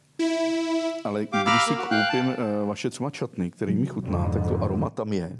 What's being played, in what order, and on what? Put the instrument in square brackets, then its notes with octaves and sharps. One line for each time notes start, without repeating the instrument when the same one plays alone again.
[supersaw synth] E4
[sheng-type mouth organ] G4 F5 D6
F5 A#5 B5 D6 E6 F6
A#3
F#4
F5 G5 F#6
A5
[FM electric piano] C3 F#3
[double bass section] F2 G#2 D3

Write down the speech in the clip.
Ale když si koupím uh, vaše třeba čatny, který mi chutná, tak to aroma tam je.